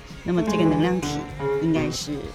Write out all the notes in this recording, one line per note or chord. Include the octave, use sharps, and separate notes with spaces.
A3
G#3
F#3
E3
D3
C#3
B2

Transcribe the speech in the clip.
那么这个能量体应该是